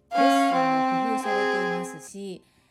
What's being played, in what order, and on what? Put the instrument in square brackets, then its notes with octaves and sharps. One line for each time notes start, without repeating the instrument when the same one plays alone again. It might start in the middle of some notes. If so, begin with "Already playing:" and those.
[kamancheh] C#4 F5
C4
C4 G#4